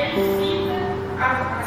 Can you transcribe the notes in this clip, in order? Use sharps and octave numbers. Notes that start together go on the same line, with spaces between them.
G3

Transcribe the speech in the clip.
ele fita as,